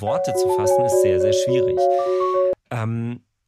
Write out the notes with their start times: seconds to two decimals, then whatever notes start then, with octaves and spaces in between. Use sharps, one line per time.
0.07 C#5 F#5
0.28 F#5
0.35 F#4
0.49 A5
0.64 C#5
0.70 G#5
0.92 F#4 D5
1.20 C#5
1.49 F#4
1.77 C#5 F5
1.99 D6
2.06 F#4
2.20 C#6
2.34 C#5